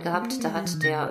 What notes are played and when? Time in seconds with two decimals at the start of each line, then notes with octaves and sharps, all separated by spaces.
0.13 G#3
0.22 A#3
0.31 C4
0.39 A#3
0.48 G#3
0.56 G3
0.65 F3
0.74 D#3
0.82 C#3 A#6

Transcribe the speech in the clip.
gehabt, da hat der